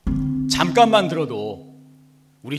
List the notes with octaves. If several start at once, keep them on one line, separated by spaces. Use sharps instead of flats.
D3 C4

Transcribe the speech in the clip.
잠깐만 들어도 우리